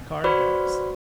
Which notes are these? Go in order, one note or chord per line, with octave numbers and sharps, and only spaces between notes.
F#4 B4 C5 D5 B5 C#6